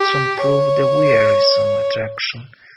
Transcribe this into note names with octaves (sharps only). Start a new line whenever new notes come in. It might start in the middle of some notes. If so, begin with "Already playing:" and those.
Already playing: G4
C#5